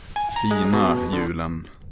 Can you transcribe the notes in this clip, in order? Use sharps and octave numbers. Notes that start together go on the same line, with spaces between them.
G#5
A#5
G#3
B2
D3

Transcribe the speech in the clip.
fina julen